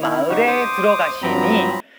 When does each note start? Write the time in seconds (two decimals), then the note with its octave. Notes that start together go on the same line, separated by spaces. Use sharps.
0.01 D#3 E4
0.30 C#3 D#4 G4 F#5 C#6
0.47 C5 D6 D#6
1.22 G2 F3 F#3 C4 A#5 B5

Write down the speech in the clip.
마을에 들어가시니